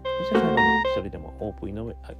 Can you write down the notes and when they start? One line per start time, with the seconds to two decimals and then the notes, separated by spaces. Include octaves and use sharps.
0.05 C5
0.35 A3 A#3 F#4
0.57 A#5
0.84 C5